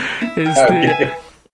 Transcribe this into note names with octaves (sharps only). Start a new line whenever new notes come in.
E4
A#4 G5
B4 E5 G#5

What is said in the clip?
Este,